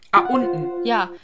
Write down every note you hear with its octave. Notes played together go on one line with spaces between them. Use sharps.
F4
F#5
C5
F4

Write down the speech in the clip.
Ah, unten. Ja.